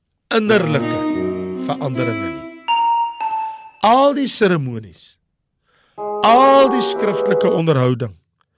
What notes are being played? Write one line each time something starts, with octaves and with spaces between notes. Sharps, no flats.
A#2
D#4
F#2
C4
E4
A#5
A5
G#3
A#3 C#4 G4
F#4 G4
G#3 B4 E5
D#4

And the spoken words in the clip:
innerlike veranderinge nie. Al die seremonies, al die skriftelike onderhouding